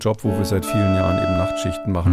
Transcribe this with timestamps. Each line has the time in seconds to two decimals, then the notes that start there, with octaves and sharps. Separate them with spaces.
0.24 A3 C#4
0.62 D4 E5